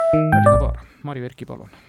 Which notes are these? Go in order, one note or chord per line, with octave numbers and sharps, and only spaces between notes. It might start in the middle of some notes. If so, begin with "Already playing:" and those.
Already playing: E5
D#3
G#2 G5
D5
A#1